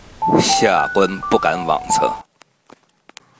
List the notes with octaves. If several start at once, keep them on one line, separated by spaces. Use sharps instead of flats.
A5
G5
F#6
D6
F#5
A5